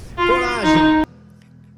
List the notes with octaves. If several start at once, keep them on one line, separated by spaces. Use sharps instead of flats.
F4
D#4